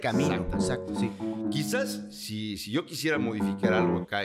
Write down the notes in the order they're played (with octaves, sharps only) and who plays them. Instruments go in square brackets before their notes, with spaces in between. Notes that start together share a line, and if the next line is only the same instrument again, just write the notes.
[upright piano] F#2
F2
G2
F#2
G#2
G2
A2
A2
G#2
G#2
G2
F#2
F2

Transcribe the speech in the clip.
camino. Exacto, sí. Quizás si, si yo quisiera modificar algo acá